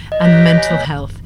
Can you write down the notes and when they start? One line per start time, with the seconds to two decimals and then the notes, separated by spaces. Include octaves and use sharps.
0.12 D#5
0.25 G4 B4 C#5 A#5
0.58 G#5
0.71 A#3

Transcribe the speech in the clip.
and mental health.